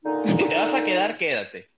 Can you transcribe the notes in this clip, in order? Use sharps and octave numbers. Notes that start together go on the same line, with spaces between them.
A#2 D3 D#3 D#4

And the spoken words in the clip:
si te vas a quedar, quédate.